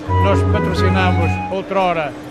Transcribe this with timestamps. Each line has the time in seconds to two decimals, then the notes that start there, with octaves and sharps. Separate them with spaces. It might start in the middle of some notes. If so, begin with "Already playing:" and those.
0.08 F#2 B5
0.31 F#2 G#4
0.44 F#2 G#4
0.53 E2 B4
0.70 B4
0.75 F#2 G#4
0.88 G#5
0.98 F#2 F#5
1.20 G#5